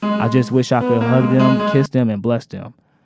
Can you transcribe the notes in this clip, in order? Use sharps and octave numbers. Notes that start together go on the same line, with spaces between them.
G#3
B3
A#3
G#3
G#3
G#3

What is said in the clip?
I just wish I could hug them, kiss them, and bless them.